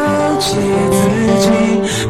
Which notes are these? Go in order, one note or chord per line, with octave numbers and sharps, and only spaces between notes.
D3 G4
F3 C5
G3
A3
G3 D5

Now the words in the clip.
诫自己，